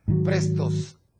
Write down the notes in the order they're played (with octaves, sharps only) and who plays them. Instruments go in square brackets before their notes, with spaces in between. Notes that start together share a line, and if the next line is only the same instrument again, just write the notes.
[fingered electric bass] G#2 D#3 F#3